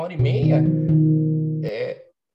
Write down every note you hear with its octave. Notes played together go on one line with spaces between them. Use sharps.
B2
D#3
F3
D#3